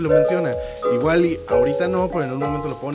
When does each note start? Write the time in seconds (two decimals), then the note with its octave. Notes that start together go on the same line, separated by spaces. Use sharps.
0.09 B4 C#5 D#5
0.24 A4 G#5
0.82 D4 F#4 G#4 B4 D6 D#6
1.50 G#4 B4 C#5 G#5 A5
2.10 D4 F5
2.40 F#4 A4 A#4 F5 G#5 C6